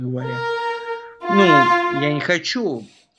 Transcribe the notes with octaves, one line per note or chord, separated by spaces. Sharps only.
A#4
F4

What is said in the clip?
говоря. Ну, я не хочу.